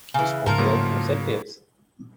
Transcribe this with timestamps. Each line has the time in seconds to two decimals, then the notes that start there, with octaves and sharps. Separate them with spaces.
0.14 C#3 E3
0.46 G#2 C#3 F3 A#4
0.58 A2 F#3 A#3